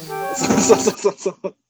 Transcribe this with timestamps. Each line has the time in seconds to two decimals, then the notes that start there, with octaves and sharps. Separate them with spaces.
0.08 G4 A4 G5
0.22 C#5
0.38 F#2 A#2 G3 C4